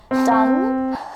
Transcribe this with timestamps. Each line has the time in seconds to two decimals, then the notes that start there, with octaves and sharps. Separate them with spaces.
0.11 C4
0.32 C4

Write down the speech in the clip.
Dann,